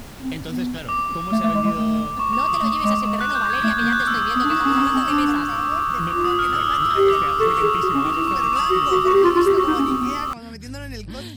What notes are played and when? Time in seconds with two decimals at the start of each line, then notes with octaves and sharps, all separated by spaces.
0.24 C4
0.46 B3
0.89 D6
1.32 A3
1.44 A3
1.54 G#3
1.65 G#3
1.76 A3
2.19 C#6
2.33 D6
2.48 D#6
2.63 A3
2.84 G#3 D6
3.04 G#3 C#6
3.21 F#6
3.35 G6
3.50 G#6
3.64 A3 G#6
3.78 A#3 G6
3.93 F#6
4.07 E6
4.22 D#6
4.36 B3 D#6
4.44 D4
4.50 D#4 C#6
4.65 C#4 D#6
4.74 C4
4.80 C#4 E6
4.94 C4 E6
5.08 D4 D6
6.10 F4 D6
6.24 D#6
6.39 F6
6.53 E6
6.68 D#6
6.82 E6
6.96 G4 D#6
7.10 D6
7.24 D#6
7.40 A4 C#6
7.55 D6
7.62 G#4
7.68 D#6
7.83 F#4 D#6
7.94 C#4
7.98 C#6
8.06 D#4
8.13 D6
8.16 E4
8.27 C#6
8.42 D6
8.56 D#6
8.70 F#4 E6
8.92 F#4
9.04 F#4
9.14 G4
9.24 F4
9.36 F4
9.46 G4
9.57 F#4 E6
9.68 D#4
9.79 C#4
9.90 C4
10.01 B3